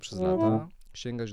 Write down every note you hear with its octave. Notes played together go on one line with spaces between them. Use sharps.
F#3
A2 E4